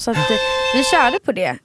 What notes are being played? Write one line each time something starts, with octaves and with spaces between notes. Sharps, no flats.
C5 A5